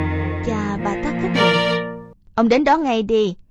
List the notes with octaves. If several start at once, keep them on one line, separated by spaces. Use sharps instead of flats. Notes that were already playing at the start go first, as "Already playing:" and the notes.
Already playing: F2 D#3
A#2 F3
A#4 D5